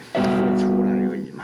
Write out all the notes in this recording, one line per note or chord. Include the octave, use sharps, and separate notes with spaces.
G3 B3 F#4 B4 C#5 E5